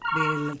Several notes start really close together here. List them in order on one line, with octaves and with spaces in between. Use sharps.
A#5 F6 C#6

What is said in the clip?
del